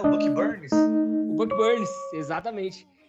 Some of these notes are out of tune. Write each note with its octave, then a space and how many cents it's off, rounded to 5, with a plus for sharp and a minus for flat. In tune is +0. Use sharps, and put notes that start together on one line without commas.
A3 -35 D4 +0 D#5 +0
A3 +0 D#4 +0
C#5 -30 C#6 +45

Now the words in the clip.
O Buck Burns. O Buck Burns, exatamente.